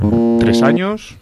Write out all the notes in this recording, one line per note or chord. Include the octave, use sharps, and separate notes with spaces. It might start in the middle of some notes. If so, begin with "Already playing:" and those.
G#2
A#2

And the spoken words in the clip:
¿Tres años?